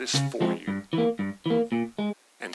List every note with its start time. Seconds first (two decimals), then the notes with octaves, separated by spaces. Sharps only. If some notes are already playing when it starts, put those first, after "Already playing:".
0.15 C#3
0.41 F3 G#3 C4
0.68 G2
0.93 E3 A#3
1.19 G2
1.46 E3 A#3
1.72 A#2
1.99 G#3